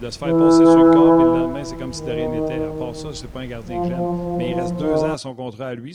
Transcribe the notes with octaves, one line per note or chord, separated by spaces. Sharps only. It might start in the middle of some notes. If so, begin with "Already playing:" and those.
E3
D#3
F3
F3
F3
E3
F3
D#3